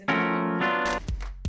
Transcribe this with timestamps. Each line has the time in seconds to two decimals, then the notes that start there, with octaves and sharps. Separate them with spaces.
0.08 F3 A3 C#4 F#4 A#4
0.60 F#3 B3 D4 F4